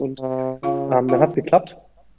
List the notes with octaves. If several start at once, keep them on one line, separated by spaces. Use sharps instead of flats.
C3
C#3 F4 F5
F4 F5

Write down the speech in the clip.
und ähm, dann hat es geklappt.